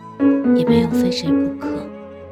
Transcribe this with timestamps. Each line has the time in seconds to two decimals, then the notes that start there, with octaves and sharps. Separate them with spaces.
0.20 C#4
0.44 B3
0.67 A#3
0.91 B3
1.26 C#4
1.62 D4